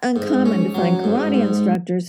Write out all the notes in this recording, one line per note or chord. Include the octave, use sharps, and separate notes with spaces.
G#2
C#4
F#3
G#2
G#2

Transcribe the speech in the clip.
uncommon to find karate instructors